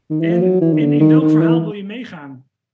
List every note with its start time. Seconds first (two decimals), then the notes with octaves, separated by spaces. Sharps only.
0.10 D#3
0.20 E3
0.30 F3
0.41 F#3
0.61 E3
0.73 D#3
0.81 D3
1.00 D#3
1.21 D#3
1.41 E3